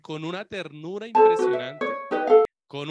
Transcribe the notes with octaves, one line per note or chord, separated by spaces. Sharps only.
A4 C5 A5
F#4 B4
E5
C#5
D#4 G4 B4 D#5
A4 F5